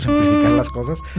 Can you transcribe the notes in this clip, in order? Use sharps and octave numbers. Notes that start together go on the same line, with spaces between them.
D4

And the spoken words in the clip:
simplificar las cosas,